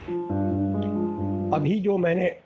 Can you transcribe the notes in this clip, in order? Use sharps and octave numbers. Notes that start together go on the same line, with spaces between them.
F3
G2
G2
G#3
F3
G2
F3